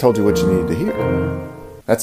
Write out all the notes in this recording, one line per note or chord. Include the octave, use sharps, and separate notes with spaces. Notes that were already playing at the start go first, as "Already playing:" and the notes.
A#4
D#2 D3 F3 A#3
C5
F2 C3 D#3 A#4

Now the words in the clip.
told you what you needed to hear. That's